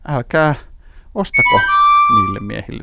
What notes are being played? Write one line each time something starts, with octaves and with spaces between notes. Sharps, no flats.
C#7
B5
G6
D6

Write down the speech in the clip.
älkää ostako niille miehille